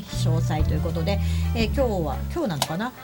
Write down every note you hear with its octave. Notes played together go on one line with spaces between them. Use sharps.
B1
E2
C#2